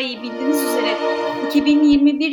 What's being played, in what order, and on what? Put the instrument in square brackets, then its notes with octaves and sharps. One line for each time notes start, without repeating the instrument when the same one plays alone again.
[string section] D4 F4 A#4 D#5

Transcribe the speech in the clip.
iyi bildiğiniz üzere 2021